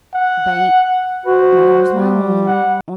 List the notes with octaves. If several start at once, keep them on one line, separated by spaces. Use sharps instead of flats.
F#5
F#4 C5
G3
F#5